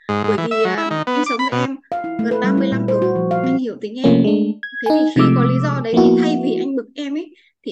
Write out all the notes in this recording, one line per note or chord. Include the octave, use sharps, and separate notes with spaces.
G#2
G#2
E3
E5
F#3
E4
D#3
B3
D6
B5
B2
F5
E4
A3
B4
G3
E4
A#2
C5
F#4
F3
F5
C4
C3 F3 A3 A#3 C#4
G#3 A3 D4
G#6
D#4 G#5
C3 F3 G#3 A3 D6 E6
F3 A#3 B3 E4 F#4